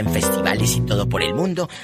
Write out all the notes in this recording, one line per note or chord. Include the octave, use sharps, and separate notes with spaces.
E2
G3 C4 A#4 B4 D5
A#1 B2
G#4 C5